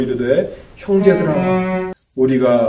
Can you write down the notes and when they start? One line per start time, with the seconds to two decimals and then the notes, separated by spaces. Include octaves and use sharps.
0.97 G#3
1.32 F#3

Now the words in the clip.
이르되 형제들아 우리가